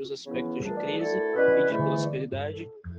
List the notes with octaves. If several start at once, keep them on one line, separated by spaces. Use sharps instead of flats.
C#3 E3 B3 E4
G#2 E3 A3 D4 G#4
D2 D3 A3 E4 A4
B2 G#3 C#4 E4 B4
G#2 E3 A3 E4